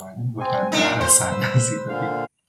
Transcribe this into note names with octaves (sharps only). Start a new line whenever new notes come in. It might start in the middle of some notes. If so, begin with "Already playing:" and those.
C4 G#5
A#2 D4 D#4
C5
B4 E6
A#2 D3 F5